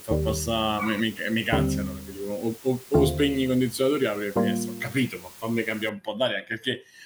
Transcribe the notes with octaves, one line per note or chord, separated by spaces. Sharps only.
D#2 D#3 G3
D#2 D3 G3 C4
D#2 D3 A3 C4 F4
A2 G3 A#3 F4